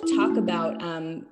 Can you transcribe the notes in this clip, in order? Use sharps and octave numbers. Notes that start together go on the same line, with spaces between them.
E4
C#4
F#4
A3